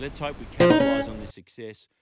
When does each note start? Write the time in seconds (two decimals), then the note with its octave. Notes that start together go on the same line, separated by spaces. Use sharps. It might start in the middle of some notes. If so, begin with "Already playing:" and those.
0.60 F3
0.70 D#4
0.80 C#4